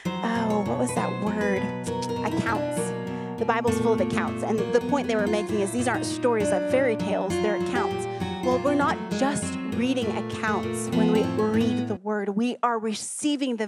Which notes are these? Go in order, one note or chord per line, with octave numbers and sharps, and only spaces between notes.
F#3 C5
B2
C#5
B2
B4
F#3 C5
F#3
B4
B2
F#3 A#4
A#4
B2
D#4
E4
B2 C#4
D4
F#3 A#3
B2
B2
A#2 A3
A#2
A3
A#2
F#3 A#3
B3
F#3
B3
F#3
F4
A#2 E4
A#2
D#4
A#2
F#3 D4
A#2
F#3
F#3 F4
F#3
G4
A#2
F#3 F#4
F4
A#2
C4
F#3
A3
F#3 G#3
F#3 C4
A#2 B3
A#2 A3
A#2
A3
A#2
C4
F3 B3
C4
A2
C#4
A2
B3